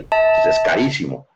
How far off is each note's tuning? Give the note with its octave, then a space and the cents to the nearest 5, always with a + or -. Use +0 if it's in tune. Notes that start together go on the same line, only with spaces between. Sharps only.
E5 -35 A5 +0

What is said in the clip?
Entonces es carísimo.